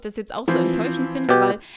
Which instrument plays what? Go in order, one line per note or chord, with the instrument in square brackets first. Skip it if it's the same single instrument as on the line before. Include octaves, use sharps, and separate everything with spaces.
[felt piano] E3 F3 C4
[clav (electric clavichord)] B2 G4